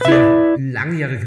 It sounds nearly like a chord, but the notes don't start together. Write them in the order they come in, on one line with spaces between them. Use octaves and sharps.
B4 E5 E4 D5